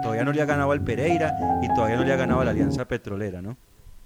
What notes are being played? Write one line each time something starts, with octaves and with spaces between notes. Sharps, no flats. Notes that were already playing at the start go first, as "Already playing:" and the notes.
Already playing: C#3 F#5
C#3
F#2
G#1
F2 F5
F#5
F2 G#5
G5
F2 G#5
F3
D#2
C#3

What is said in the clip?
Todavía no le ha ganado al Pereira y todavía no le ha ganado a la Alianza Petrolera, ¿no?